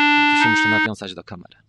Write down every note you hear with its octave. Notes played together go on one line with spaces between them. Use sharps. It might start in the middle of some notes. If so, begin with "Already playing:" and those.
Already playing: D4
D#4